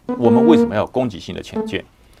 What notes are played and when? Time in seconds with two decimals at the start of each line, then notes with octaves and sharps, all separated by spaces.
0.09 B3
0.25 A#3
1.56 A3